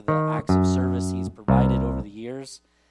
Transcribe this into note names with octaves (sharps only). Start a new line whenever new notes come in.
D#3
F#2
C2